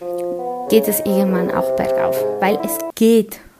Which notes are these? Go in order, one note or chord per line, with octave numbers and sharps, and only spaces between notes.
F3
B3
C#3
D#4
C4
E2
C3
C3
G#2
D3
E4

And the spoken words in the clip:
geht es irgendwann auch bergauf, weil es geht